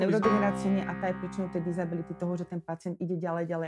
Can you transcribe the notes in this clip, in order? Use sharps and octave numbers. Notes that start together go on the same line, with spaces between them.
C2 C#6 D#6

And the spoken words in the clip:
neurodegeneráciu nie a tá je príčinou tej disability, toho, že ten pacient ide ďalej, ďalej